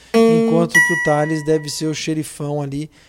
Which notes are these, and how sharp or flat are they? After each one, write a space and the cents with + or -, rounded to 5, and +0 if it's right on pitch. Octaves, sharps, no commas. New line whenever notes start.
A#3 -45
B5 -30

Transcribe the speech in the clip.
enquanto que o Thales deve ser o xerifão ali